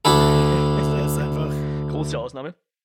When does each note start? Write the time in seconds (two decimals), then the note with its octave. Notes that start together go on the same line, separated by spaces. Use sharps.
0.05 D2 D4 E4 A4